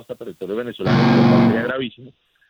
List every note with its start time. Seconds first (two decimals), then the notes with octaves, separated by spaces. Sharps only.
0.86 C#2 A#2